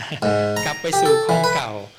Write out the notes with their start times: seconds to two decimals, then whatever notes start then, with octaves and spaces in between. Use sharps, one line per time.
0.22 G#2
0.57 A#5
0.93 G4
1.05 A4
1.29 E3
1.44 B4